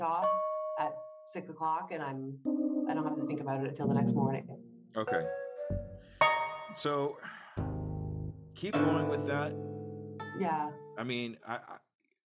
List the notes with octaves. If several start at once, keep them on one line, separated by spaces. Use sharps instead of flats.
D#5 C#6
C4 D4 D#4
B2 F3 G3 A#3
B4 F#5
C#5
D5
F#1
D#5 A#5 C#6
G#1 D#2 C3
G#2 D3 B3 F4 F#4 E5
A4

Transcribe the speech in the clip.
off at six o'clock, and I'm I don't have to think about it until the next morning. okay. So keep going with that. Yeah, I mean, I, I